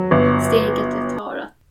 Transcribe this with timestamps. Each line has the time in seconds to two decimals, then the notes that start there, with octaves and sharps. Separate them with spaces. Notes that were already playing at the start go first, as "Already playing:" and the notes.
Already playing: F#3
0.11 G1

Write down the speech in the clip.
steget jag tar att